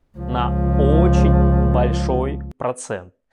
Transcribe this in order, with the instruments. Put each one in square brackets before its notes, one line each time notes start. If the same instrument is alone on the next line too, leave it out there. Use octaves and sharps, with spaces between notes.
[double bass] C#2 F3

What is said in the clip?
на очень большой процент.